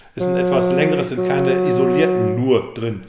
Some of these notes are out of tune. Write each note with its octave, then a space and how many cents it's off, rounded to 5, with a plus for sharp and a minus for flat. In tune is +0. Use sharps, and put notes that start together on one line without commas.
F#3 -40
F#3 -20